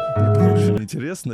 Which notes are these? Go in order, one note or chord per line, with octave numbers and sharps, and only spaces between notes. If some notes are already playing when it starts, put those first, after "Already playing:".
Already playing: E5
G#2
F#3